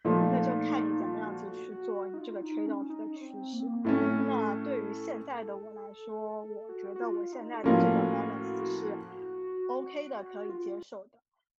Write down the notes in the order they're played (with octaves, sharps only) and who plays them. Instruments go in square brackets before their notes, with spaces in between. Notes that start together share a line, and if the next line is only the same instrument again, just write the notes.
[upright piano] A#2 F3 A3 [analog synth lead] D#4
[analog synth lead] F4
F#4
F#4
F#4
F#4
D#4
F4
D#4
C#4
D#4
C#4
C4
A#3
C4
A#3
[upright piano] A2 A3 C#4 [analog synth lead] C4
[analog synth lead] A4
A4
F#4
F#4
F4
D#4
A4
[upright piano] A2 F3 A#3 C#4 [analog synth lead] F#4
[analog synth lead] F#4
F4